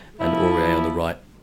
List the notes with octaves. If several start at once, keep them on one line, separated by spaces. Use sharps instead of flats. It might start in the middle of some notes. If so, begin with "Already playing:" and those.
F3 E4